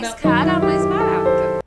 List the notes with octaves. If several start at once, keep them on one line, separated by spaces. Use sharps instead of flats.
F#2 D#3 F#3 D#4
E4
G4
G4
A4
C5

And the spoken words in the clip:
mais cara a mais barata.